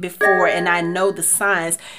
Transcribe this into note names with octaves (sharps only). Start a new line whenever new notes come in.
G#4 D#5 G5 G#6 A#6